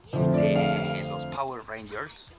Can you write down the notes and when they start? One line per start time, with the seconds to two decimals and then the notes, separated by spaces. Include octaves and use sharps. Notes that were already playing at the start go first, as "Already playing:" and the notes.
0.13 F2 D3 F3 A3 C5
0.34 D5
0.56 F5
0.76 F5